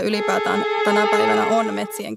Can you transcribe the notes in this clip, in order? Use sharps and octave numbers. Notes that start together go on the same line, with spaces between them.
G#4 A4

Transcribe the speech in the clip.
ylipäätään tänä päivänä on metsien